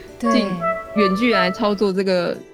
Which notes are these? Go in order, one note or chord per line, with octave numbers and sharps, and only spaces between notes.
C#5
E5
D5
E5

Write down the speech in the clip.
对，远距来操作这个